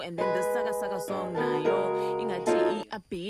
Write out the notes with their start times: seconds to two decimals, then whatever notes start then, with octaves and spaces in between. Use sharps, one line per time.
0.18 G#3 B4
1.08 G2 G#3
1.35 D2 B3 A#4 A5
1.64 C#3 G#3 F#4 A#4
2.47 F3 F#3 D#4 F4 A4